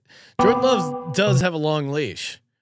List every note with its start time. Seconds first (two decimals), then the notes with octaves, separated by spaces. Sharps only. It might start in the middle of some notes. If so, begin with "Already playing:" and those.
0.39 B3 G5 D6
1.27 C3